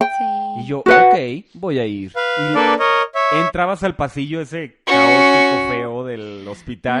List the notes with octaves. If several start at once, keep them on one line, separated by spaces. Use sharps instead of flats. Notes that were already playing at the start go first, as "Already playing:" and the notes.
G5
F#4 B4 F#5
B4 F5
A#3 D4 A4 B4 D5
A#4 C#5 D#5
C#5 E5
C#4 F#4